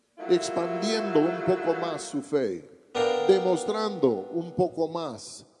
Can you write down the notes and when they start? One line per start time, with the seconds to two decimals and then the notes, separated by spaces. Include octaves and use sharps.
0.18 F#3 G3 A3 A#3 E4 F4
2.95 B3 D4 A4 A#4 F5 G5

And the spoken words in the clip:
expandiendo un poco más su fe, demostrando un poco más